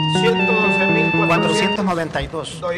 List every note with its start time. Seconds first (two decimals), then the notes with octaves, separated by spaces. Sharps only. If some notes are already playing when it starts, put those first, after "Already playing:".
Already playing: D#3 A#5
0.15 F#3
0.34 A#5
0.39 G3 A5
0.64 G3
0.89 E3
1.14 E3
1.38 G#3 A#5